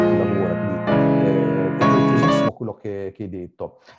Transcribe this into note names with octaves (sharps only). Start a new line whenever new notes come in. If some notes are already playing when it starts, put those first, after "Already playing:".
Already playing: A#2 F3 G#3 D#5
C#3 E3 G#3 D5
C#3 E3 G#3 C#5
C#5
D5